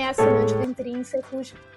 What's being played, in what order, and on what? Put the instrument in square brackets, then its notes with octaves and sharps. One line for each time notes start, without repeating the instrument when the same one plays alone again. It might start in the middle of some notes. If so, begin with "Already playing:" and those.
[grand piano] A2 G#3 A4 C#5